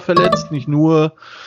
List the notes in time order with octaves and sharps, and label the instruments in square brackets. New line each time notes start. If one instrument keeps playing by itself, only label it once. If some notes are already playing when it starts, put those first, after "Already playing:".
[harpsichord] C#5
E5
D5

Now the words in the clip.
verletzt, nicht nur